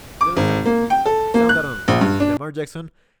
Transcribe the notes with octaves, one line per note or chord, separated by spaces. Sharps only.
D6
G#1
A#3
G5
A4
A#3
F#6
A#1
G2
D4